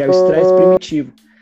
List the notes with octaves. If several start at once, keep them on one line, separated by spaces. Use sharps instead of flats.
F#3
E3
F#3